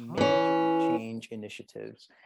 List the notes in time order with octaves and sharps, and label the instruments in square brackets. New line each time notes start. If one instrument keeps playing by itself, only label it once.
[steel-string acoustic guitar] E3 C#4